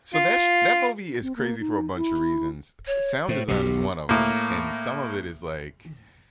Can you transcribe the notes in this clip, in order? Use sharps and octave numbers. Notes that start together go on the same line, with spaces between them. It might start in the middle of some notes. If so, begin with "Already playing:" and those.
F4
C4
A#3
D#4
E4
C#5
A2 C5
B1 B2 G4
A2 A#3